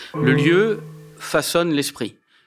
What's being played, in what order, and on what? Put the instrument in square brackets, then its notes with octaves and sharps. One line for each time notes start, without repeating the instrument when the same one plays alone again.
[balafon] D#3 D#4 A4 C#6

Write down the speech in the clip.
le lieu façonne l'esprit.